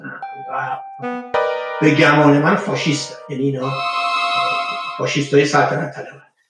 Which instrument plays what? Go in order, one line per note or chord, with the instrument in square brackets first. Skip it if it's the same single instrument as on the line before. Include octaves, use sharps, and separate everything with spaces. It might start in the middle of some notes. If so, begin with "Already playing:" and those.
[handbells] G5
[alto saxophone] B3
[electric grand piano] A#4 B4 D5 D#5 G5
[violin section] F5 C6 C#6 D#6 E6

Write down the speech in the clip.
و به گمان من فاشیستن. یعنی اینا فاشیست های سلطنت طلب